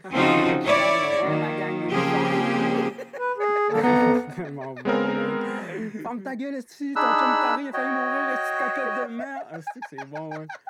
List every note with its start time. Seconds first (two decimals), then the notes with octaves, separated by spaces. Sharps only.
0.14 C#3 F3 C4 D#4 F4 F#4
0.65 E4 C#5 D5
1.25 D#3 A#3
1.92 C#3 F3 A#3 C4 G4 G#4
3.18 B4
3.38 G#4
3.70 D3 A#3 A4
3.84 F2 B3 A4 F#5 A#5
4.85 G#3 B3 C4 A#4
6.96 D4 D#4 G#4 B5 E6 F#6
7.73 F#4 C#5 D#5 G5